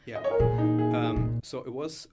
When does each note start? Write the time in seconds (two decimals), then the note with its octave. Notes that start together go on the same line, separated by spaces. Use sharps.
0.15 D#5
0.24 C#5
0.31 A#4
0.40 A#2 G#4
0.58 D#4
0.79 G#4
0.91 D#4
1.04 G#4
1.16 A#2